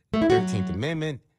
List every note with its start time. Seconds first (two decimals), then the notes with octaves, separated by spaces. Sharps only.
0.14 A3
0.22 E4
0.30 F#4
0.38 F#3